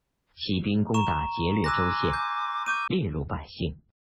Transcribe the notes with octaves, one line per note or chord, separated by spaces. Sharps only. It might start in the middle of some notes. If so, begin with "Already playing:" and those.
A#5 C#6 E7
G#5 C6 D6 E6 F#6 A#6
G6
C#6 D6 E6 G6 D#7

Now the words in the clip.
起兵攻打劫掠州县，猎入百姓。